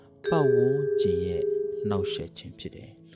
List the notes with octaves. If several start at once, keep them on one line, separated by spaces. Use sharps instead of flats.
G4 G#4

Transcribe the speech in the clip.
ပတ်ဝန်းကျင်ရဲ့နှောက်ယှက်ခြင်းဖြစ်တယ်။